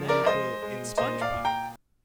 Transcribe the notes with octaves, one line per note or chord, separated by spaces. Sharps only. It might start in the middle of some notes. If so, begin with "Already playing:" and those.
Already playing: F3
A#4 D5
G#3 C5 D#5
G#3
A#2 C5 D#5
D5 F5
A#2
G5 A#5